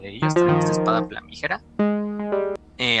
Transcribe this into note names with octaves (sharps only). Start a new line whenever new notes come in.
D#3
F3
D#3
G#3
G#3
G3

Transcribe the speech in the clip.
de ellos, traen esta espada flamígera. Eh,